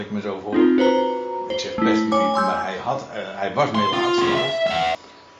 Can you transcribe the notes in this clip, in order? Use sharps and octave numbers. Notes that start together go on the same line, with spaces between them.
C4 D#4 F4
F#4 B4 C5 A#5
C5
A3 E4
C#5 G#5 D6
G#5 C6 E6 G6
C6
F4
F4 G#4
E5
E5 F#5